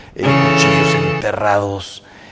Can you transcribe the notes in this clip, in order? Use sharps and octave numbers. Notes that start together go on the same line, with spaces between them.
C#3 E3 A4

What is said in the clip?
eh, cuchillos enterrados,